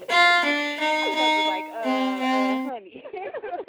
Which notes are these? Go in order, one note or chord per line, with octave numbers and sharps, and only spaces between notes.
F4
D4
D#4
D#4
C4
C4